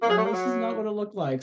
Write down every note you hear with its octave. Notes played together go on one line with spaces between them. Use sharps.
A#3
G#4
A3
A#3
F#3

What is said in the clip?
Uh, this is not what it looked like.